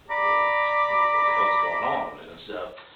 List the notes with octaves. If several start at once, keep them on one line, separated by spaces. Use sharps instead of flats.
D5 A#5 B5 D6